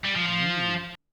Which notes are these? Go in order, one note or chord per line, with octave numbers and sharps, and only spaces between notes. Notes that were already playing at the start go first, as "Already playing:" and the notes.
G3
F3
F3